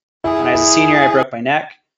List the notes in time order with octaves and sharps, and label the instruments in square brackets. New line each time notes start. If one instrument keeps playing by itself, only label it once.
[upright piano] E4 [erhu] G#4
[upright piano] E4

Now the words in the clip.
When I was a senior, I broke my neck.